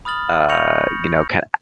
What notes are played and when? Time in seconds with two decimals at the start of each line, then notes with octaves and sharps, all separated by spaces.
0.05 B5 D#6 F6 A6 F#7
0.49 C#6 G6 A#6 C#7 F7 F#7